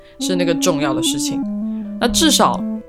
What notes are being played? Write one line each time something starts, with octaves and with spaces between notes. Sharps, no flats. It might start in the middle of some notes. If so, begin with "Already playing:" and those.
C4
C#4
D#4
E4
C#4
D4
C#4
G#3
A3
G#3
G#3
G3
F#3
A3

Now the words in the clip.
是那个重要的事情。那至少